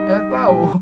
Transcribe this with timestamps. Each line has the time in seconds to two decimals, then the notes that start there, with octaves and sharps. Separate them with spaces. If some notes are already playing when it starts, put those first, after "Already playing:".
Already playing: G3 D#4 D#5
0.12 G3
0.30 G3
0.47 A#2 G4 G5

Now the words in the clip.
Era lá, o,